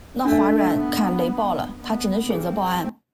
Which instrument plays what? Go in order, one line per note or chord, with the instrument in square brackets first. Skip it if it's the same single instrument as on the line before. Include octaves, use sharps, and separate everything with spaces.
[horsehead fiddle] A3 [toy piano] D4
[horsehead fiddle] B3
B3
[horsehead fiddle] C4 [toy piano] G#4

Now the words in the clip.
那华软看雷爆了，他只能选择报案。